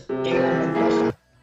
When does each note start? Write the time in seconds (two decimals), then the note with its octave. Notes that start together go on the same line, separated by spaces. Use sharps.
0.09 C3
0.31 F3 C4
0.53 E3
0.75 A#3 E4 G#4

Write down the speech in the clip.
¡Qué gran ventaja!